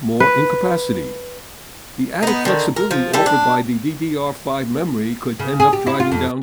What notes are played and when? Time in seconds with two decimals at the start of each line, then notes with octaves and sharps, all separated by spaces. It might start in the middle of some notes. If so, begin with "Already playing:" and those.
0.20 B4
2.23 B3 D#4
2.45 D3 D#3
2.76 A#4
2.91 F3
3.14 G3 E4 A4
3.26 D4
5.39 C#3
5.60 G#4
5.73 G4
5.87 E4
6.00 F4
6.12 F2